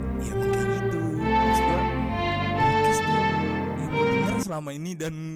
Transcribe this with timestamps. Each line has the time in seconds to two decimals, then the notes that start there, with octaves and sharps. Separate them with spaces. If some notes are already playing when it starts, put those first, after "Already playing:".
Already playing: C2 C3 G3 A#3
0.31 A#1 A2 G3 G4
1.21 C2 C3 F3 A3 C4 A4
2.12 G1 G2 D3 A3 F4
2.57 A4
3.01 F2 C3 D#3 G3 A#3
3.90 A2 G3 C4 A#4